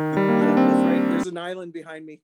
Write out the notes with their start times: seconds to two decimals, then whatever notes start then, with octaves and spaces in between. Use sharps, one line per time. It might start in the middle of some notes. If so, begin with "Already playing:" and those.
Already playing: D#3
0.17 G3
0.29 A#3
0.41 D4
0.57 C4